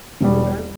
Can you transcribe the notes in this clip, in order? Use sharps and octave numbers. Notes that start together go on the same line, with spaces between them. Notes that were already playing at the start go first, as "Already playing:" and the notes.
E1 E2 B2 G3